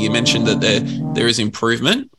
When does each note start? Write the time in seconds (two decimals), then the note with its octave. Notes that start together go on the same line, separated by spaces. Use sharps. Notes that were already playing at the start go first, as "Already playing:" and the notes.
Already playing: D3 B3 D#4 G4 C5
0.26 C#3 F3 A#3 C#4
0.97 D#3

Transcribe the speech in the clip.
You mentioned that there there is improvement.